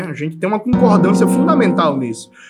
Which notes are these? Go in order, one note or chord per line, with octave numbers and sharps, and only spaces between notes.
A#2 F#3 G3 B3 C4 A#4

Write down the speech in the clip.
A gente tem uma concordância fundamental nisso.